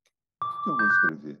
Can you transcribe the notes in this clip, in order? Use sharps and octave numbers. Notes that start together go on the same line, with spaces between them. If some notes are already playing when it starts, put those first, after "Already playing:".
D6
G6
F#6